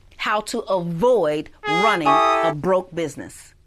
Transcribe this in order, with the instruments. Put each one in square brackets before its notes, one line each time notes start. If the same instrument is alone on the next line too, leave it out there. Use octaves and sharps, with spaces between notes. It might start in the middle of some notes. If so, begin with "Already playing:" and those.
[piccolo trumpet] G#4
[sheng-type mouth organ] E4 G4 A4 [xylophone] G#5 C#6 [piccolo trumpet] D#6